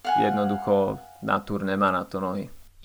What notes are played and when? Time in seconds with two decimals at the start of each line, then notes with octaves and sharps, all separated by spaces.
0.05 F5 F#5 G#5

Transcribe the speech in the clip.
jednoducho na túr nemá na to nohy.